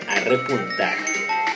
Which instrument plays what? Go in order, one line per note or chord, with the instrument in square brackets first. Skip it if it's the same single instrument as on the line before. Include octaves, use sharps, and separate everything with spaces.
[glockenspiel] C#7
E6
A#6
C#7
A5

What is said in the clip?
a repuntar.